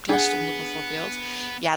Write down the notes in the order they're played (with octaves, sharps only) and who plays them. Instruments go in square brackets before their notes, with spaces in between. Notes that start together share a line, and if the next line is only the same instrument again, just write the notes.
[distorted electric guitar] B3 [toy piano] D4 [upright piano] G#4 F#5